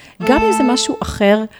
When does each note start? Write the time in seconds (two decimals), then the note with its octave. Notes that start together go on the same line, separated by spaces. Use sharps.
0.21 A3 A4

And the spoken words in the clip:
גם אם זה משהו אחר